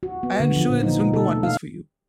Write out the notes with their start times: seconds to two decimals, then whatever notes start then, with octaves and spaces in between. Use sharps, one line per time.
0.03 F#4
0.23 B3
0.40 D3
0.56 F3
0.70 A#2
0.83 D#4
1.00 B2
1.14 A4
1.28 A3
1.43 F5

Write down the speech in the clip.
I am sure this will do wonders for you